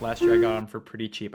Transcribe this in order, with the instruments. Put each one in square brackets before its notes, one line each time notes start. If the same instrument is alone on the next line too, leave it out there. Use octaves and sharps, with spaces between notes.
[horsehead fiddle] F4